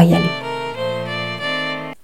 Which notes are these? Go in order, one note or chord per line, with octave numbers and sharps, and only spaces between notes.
C3 D#3 A3 D5
A#4
A#2 F3 A3 C5
D5
D#3 A3 C4 D5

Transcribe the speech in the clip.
y aller.